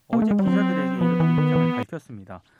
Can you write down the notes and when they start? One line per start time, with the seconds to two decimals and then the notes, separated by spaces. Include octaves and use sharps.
0.13 A#3
0.22 A3
0.31 G#3
0.39 G3
0.47 F#3 C4
1.01 F3 B3
1.20 E3
1.38 D#3
1.56 E3